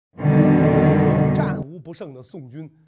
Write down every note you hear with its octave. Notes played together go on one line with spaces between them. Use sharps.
F2 B2 D3 D#3 G3